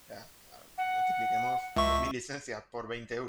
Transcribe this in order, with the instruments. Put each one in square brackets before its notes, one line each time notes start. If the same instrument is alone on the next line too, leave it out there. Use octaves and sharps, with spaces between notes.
[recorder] F#5
[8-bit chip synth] C#2 C#6 [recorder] E5